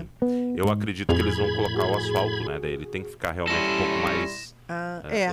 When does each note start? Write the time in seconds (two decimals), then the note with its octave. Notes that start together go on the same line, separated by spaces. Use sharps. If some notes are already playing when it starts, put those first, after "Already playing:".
0.22 B3
0.64 G#2
1.09 F2 A2 G#4 B5 G#6 F7
1.74 F#4 G#4
3.48 G3 C#4 E4 A4 C6 A#6 E7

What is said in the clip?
Sim. Eu acredito que eles vão colocar o asfalto, né? Daí ele tem que ficar realmente um pouco mais Ah, é, é.